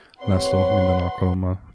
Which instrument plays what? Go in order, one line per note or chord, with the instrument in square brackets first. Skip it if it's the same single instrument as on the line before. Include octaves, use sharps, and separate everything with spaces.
[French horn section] C4 G4 C#5 [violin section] B4 C6 [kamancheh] F#5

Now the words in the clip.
László minden alkalommal